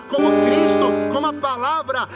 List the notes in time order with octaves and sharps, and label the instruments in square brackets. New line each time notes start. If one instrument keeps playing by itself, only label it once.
[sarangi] G#3 [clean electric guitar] D4 [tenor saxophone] G4